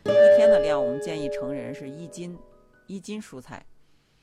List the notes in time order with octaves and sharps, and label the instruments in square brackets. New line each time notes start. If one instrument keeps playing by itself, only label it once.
[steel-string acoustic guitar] G#4 D5